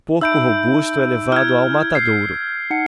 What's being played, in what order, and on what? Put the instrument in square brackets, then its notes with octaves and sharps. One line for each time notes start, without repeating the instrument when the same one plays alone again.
[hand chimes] D#4 E5 B5 [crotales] E6 G6 D7
[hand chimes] E4 [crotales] F6 G#6
[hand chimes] G6 [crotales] C7
[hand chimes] D#4 F#5 C#7